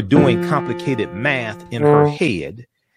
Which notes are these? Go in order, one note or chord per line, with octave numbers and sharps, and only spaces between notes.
F3
D3